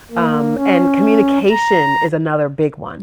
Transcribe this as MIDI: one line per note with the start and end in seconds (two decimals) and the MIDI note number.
0.11 0.55 58
0.55 1.39 61
1.51 2.04 82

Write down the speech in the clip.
Um, and communication is another big one.